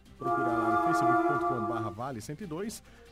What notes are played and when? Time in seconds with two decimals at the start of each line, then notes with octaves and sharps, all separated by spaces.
0.20 E4 F4 G#4 D6